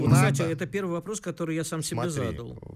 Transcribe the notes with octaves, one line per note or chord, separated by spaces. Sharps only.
A#2 C#3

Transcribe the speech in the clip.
В НАТО... Кстати, это первый вопрос, который я сам себе Смотри, задал.